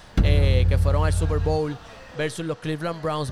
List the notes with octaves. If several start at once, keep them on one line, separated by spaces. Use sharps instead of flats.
G#1 F2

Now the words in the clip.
eh, que fueron al Super Bowl, versus los Cleveland Browns.